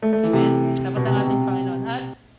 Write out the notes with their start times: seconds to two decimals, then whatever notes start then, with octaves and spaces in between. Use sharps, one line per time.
0.02 A3
0.13 A3
0.24 E3
0.33 C3
0.97 B2
1.06 C3
1.16 B2
1.27 C3